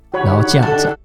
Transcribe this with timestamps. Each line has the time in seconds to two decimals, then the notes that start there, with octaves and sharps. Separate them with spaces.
0.14 D3 D#4 F#4 G4 C#5 F#5 B5
0.62 D4 A4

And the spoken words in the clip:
然后价涨。